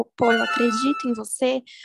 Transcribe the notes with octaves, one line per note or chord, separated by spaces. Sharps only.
F5
F#6
F6
A5
E6